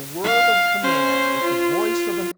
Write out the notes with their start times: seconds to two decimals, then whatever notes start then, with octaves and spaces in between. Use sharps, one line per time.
0.24 F5
0.82 C#4 C5
1.43 F4